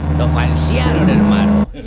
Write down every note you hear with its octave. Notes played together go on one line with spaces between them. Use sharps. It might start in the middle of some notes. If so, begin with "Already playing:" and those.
Already playing: D#2 C#3
D#3
E3
F#3
G#3